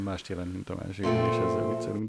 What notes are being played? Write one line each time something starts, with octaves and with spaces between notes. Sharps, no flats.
A#2 F3 A3 C4